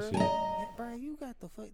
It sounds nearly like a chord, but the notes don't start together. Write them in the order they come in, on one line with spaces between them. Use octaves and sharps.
G#5 A#5 D#5